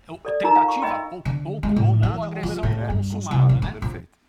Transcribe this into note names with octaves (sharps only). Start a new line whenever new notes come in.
A4 D5
D#4 F4 A#4 A#5
F5
C#6
D#5 E5 G5 B5 C6 E6
D3
G#3
A2
E3
F3
A2
G2
C2
A2
A3
A#1